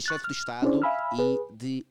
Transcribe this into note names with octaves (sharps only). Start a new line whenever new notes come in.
C#6 F#6 A6
F6
C#4 D4 E4 G#4 C5 D5
E5 F5 G#5 B5 E6 F6
G#4 B4